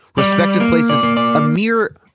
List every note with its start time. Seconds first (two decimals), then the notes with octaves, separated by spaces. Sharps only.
0.18 G3 D5
0.60 A#3
0.90 D5
1.03 A#3
1.17 D5